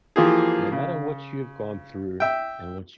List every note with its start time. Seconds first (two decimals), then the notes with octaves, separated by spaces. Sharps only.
0.16 E3 F3 A#3 F4 G4 G#4
0.72 C#3
2.20 E5 G5